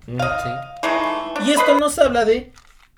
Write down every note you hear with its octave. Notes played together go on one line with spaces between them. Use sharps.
D#5 F5
E3 G#3 A3 D#4
D4
B4 C5 D#5 B5